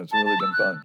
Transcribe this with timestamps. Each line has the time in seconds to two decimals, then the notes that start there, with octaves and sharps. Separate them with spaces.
0.12 A5
0.26 A5
0.40 E6
0.53 F#6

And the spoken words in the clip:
It's really been fun.